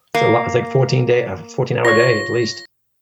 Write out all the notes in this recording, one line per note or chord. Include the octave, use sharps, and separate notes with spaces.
A#3
F4 C#5 A#6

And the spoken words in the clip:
It's a lot. It's like 14 day, a 14 hour day at least